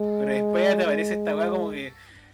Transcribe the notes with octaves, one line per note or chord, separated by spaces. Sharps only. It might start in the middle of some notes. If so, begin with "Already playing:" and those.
Already playing: G#3
G#3